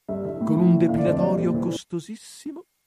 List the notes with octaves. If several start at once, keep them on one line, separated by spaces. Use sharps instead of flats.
G2 E5
E3 E5
A2
F3
A#2
D3 F5
D5
F2 C5
D5
G3 C5
A#2
E3